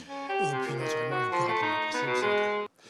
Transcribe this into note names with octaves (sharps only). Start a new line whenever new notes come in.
C#4
G4
C3
A#2
D#3
F#4
F3
A3
D#4
B3
B2
G#3